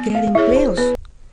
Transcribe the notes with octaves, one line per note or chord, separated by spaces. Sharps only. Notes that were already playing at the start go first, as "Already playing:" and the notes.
Already playing: B3
F5
E4 G#4 C#5 E5
C5
B3 B4